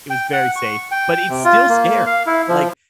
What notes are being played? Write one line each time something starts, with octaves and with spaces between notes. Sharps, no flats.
G5
F#5
C#6
G5
C3
F4
A#3
F5
E4
F3